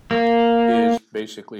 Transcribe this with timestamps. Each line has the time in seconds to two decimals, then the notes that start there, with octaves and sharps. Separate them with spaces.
0.11 A#3